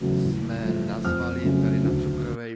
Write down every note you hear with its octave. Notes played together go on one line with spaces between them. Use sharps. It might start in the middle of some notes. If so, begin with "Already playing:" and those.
Already playing: E2 C#3 F#3 A3
A2
F3 A3
F2 F6
C#3 F#3 A3
D2